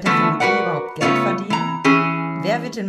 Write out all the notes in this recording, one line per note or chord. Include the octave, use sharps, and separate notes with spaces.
D3 E3 F3 A3 B3
F#4 A#4 B4 D5 F#5
C#3 A3 B3 C4 F4 C#5
E3 A#5
E3 C#4 G#4